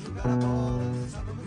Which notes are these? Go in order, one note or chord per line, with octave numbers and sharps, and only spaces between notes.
B2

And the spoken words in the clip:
jogar a bola. Sabe-me